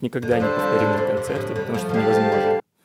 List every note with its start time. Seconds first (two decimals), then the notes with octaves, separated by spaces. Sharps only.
0.22 D3
0.31 F3
0.40 D3 G3 D4 A4 C5 A5
0.59 C3 F3
0.79 A2 D3
0.93 A2
0.98 C3
1.17 C3
1.27 F3
1.35 A2 D3
1.56 D3 G3
1.74 F3 A3
1.89 F3
1.94 D3 G3 G4 F5 A5
2.13 F3 A3
2.32 D3 G3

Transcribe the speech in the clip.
никогда не повторим на концерте, потому что это невозможно.